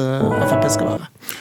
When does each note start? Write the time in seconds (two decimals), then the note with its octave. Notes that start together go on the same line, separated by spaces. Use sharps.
0.20 A1 G#2 D#3 A4
0.31 B4
0.41 C#5
0.51 E5
0.62 E5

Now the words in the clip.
eh, Frp skal være.